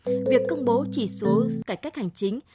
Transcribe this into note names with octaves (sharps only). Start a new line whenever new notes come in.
A2 G3 C4 B4
A4 C5
B4
A2 G3 C4
C3 E3 A3 C4 A4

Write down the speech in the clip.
Việc công bố chỉ số cải cách hành chính